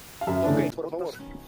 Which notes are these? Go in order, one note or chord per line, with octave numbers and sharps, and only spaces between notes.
F5
F#2 E5
C#3 E3 A3 D4